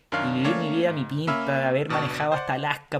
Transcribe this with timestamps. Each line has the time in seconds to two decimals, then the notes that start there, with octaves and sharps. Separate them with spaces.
0.12 F#2 D#3 D4 C#5 F5 F6
0.44 A3 A#3 C#4 C#5 D5 F5
0.88 G#2
1.27 A#3 C#4 E5 B5 E6 F6
1.89 G#1 B2 D4 A5 C#6
2.32 C5 D5 F#5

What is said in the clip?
y vivir mi vida a mi pinta, de haber manejado hasta Alaska